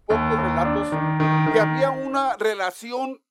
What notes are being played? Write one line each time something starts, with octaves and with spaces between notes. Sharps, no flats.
D#2
D#2
D4
D#3
D#3
D#3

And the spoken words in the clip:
pocos relatos, que había una relación